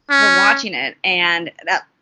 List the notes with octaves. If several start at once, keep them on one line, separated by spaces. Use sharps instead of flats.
C#4